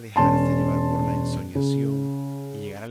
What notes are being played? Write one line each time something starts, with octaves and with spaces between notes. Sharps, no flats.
E1 C#4 A5 C6
C#3